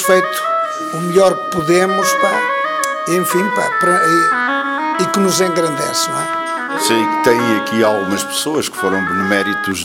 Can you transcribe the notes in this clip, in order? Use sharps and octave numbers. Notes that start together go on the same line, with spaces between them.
C#5
D#5
E5
D#5
D#5
C#5
C#5
B4
C#5
D#5
C#5
D#5
D#5
B4
B4
A4
B3
C#4
C#4
D#4
E4
B3
C#4
D#4
C#4
F#4
G#4
A4
G#4